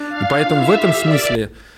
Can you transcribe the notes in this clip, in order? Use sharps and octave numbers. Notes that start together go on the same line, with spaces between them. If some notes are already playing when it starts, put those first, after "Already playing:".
Already playing: D4
F5
F4
E4 E5
F4
G4
A4
G4
A#4 D5